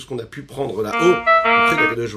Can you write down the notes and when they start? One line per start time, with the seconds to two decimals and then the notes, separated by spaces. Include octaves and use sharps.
0.92 A#3
1.27 E5
1.45 A#3
1.78 D#4